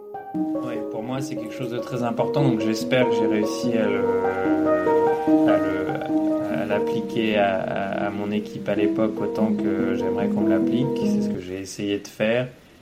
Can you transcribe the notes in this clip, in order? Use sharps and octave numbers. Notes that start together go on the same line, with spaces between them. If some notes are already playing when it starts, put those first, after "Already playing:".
Already playing: G#4
G5
D#4
C#5
G#4
G5
D#4
C#5
E4
C#5
B3
A#4
E4
C#5
B3
A#4
E4
C#5
B3
A#4
A#4
G5
D#4
D#5
A#4
G5
D#4
D#5
A#4
G5
D#4
D#5
A#3
A#4
G3
E4
A#3
A#4
G3
E4
A#3
A#4
G3
E4
B3
A#4
G#3
E4
B3
A#4
G#3
E4
B3
A#4
G#3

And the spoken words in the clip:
Oui, pour moi, c'est quelque chose de très important. Donc, j'espère que j'ai réussi à le, à le, à l'appliquer à, mon équipe à l'époque autant que j'aimerais qu'on me l'applique. C'est ce que j'ai essayé de faire.